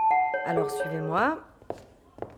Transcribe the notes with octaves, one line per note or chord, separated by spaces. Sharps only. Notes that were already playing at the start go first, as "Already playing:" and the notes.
Already playing: A5
F#5
C#5
G#4
C#5